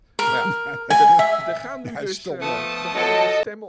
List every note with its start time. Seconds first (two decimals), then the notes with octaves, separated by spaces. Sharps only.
0.19 A#4
0.90 G#5
1.19 E5
2.41 F3 A3 B3 A5 D#6
2.95 F3 F#3 A4 D#5